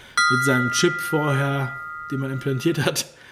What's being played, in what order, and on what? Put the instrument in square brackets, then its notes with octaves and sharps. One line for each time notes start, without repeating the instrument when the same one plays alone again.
[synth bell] D#6 B6 [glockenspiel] F6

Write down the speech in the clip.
mit seinem Chip vorher, den man implantiert hat,